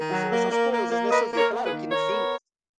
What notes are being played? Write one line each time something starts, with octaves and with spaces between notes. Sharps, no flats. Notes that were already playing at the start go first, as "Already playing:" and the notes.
Already playing: D#3
F#3
A#3
A#3
A#3
A#3
A#3 B4 D#5
A#3
A#4 C#5
A#3
G#4 B4
D#3
D#3 A#4 C#5
B3